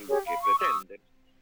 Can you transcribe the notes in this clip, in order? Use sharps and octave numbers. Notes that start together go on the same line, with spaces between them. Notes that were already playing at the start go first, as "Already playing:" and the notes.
G4 G#4 C#5
F5 B5
C#6
C#6 D#6 E6